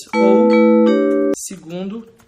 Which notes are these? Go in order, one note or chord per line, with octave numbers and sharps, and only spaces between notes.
A3 E4 B4
A3 E4 B4
D4 G4 C#5